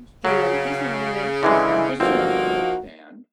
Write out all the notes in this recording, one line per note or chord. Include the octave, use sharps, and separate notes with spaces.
C#3 F#3
D3 E3 G#3 E4
G1 F3 A#3 C4 D#4 F#4